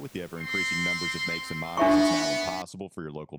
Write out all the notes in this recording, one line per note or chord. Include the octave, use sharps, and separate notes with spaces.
C4 C6
B3 D4 E5 C#6